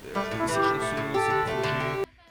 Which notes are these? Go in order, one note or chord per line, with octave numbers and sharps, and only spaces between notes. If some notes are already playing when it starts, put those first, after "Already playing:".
G3 A3
A2
E4
E3 G4
A2
A3
A2
G4 A4
D3
A3
D3
G4